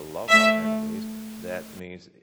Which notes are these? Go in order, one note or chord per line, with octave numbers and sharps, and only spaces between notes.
A3 E5